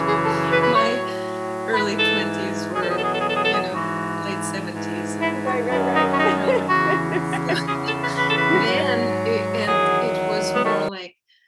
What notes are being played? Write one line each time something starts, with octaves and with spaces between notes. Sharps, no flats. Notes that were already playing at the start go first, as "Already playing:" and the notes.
Already playing: F#2 C#3 E3
G#4
A4
B4
B4
A2 F#3 C#5
G#2 E3 B4
A4
E2 B2 F#3 G#4
A4
G#4
A4
G#4
A4
G#4
A4
G#4
A4
G#4
G#2 E3 F#4
G#2 E3
E4
F#4
F#2 D#3 F#3 E4
D#4
C#4
D#4
E2 C#3 E3 F#4
E2 C#3 E3 G#4
A4
B4
B4
A4
B4
G#2 F#3
E2 D#3 F#3 G#4
B3
D#3 F#3 A3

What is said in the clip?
my early 20s were you know late 70s and right right right. then it, and it was more like